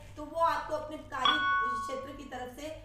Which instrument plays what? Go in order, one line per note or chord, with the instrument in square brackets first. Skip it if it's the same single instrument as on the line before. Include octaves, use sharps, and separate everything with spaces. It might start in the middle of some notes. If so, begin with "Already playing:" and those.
[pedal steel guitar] C#6 F#6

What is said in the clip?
तो वो आपको अपने कार्य क्षेत्र की तरफ़ से